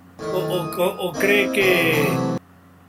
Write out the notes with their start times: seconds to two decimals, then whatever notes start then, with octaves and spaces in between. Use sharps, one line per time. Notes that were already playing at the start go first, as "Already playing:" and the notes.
0.19 A2 D#3
0.53 D#6
1.14 A#3 C4 D#4 E4
1.61 C3 E3 F#3 B3 G#4
1.92 C3 E3 F#3 A3 A5 B5